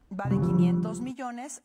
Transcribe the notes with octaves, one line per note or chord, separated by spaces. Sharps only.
C3
G3
D3
F3